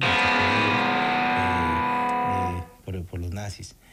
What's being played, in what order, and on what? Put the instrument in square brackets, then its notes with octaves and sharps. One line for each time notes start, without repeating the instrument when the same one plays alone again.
[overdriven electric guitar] F3 B3